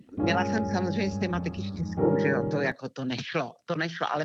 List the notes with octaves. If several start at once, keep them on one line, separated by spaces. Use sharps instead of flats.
G2 A#2 G#3 C#4
G2
G2
F2
G2
F2 G#2
G#2 C3 D#3 G3 C#4 F4 A#4
A#2 C#3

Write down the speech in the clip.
měla jsem samozřejmě s tematiky štěstku, že jo, to jako to nešlo, to nešlo, ale